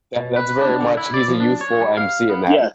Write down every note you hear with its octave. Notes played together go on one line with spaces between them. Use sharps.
B2
B4
D4
D3
E4
D5
F3
D4
C#5
G3
F5
B3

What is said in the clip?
That, that's very much he's a youthful MC in that Yes.